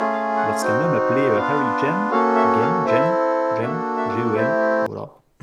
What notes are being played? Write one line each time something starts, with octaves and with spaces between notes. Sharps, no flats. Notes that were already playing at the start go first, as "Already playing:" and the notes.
Already playing: A3 C#4 F4 G#4
F5
F#5
C4 D#4 F#4 G5
B3 D4 F4 F5
A#3 C#4 F#4 A4 F5
E5
F5
C4 E4 A4 E5
A#3 D4 F#4 A4 E5
E5
A3 C4 E4 G4 E5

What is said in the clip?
lorsqu'un homme appelé euh, Harry Gem, Gem, Gem, Gem, G-E-M, voilà,